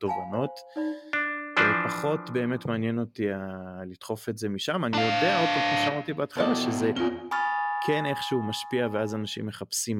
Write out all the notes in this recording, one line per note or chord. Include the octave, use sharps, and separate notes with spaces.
F5 G#5 A5 B5
C5
D#4 D5 B5
D4
E3 F3 D4 B4 C5
D4 F5
B2 F3 E4 A4 D5 D#5
E2 C4 C#4 D#4 F4 G7
G#5 B5 C#6 D#6 F6 A6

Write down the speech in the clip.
תובנות. Uh, פחות באמת מעניין אותי לדחוף את זה משם אני יודע עוד פעם כמו שאמרתי בהתחלה שזה כן איכשהו משפיע ואז אנשים מחפשים